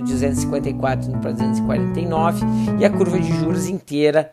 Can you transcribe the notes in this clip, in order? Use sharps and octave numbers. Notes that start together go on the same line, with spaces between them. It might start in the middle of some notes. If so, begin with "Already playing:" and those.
Already playing: B3
F#1
D3
B1
B1
A2
A2 A3
B1
F#3
B1
B1 G#3
B1 A3
A2 G#3
A2 F#3
E3
B1
E3
B1
F#3